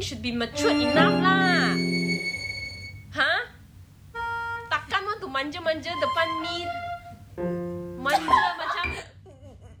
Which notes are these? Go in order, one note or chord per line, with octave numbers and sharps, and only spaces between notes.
D4 F6
C3 F3 G#4
C#7
A#4
C6
F5
F3
C6
D7